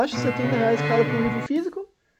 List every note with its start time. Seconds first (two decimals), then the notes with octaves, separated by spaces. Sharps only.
0.12 B2
0.44 C#3
0.75 D3
1.06 B2